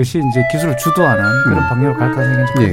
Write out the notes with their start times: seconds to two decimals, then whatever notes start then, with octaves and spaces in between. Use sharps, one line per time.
0.20 G#5
0.34 E5
0.57 D5
0.82 D6
0.98 C#5
1.22 F6
1.53 A5
1.80 A4
1.96 D#4
2.17 C#5
2.42 B5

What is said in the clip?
것이 이제 기술을 주도하는 그런 음. 방향으로 갈 가능성이 굉장히 네.